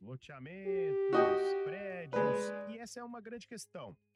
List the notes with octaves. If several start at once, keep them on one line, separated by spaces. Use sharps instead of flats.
G4
F#4 D#5 G5
G#3 B4 D5